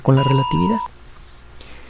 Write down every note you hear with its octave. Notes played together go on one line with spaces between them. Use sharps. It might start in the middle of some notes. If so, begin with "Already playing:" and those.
B5
A#5